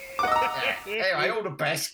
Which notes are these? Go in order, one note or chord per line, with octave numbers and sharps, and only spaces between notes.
D#5 F#5 A#5 D6 E6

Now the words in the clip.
Yeah. Anyway, all the best.